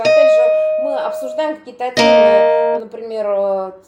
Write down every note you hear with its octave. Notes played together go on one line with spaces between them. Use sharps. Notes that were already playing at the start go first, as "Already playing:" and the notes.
D#5
A#3 D#5